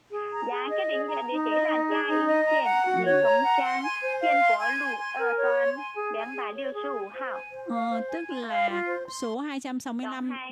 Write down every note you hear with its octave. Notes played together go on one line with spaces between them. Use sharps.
G#4
A#5
G#4
D#5
G#4
A#5
D#4
D#5
D#4
G#4
D#4
D#5
A#5
F#5
F#4
C#5
A#5
F#5
C6
G#5
C5
F5
C6
G#5
C6
G#5
A#4
C#5
C6
G#5
G#4
G#5
G#4
C#5
G#4
G#5
C5
G#5
C5
F5
C5
G#5
C6
F5
F4
C5
C6